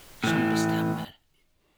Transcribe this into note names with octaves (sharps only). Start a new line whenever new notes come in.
A2 E3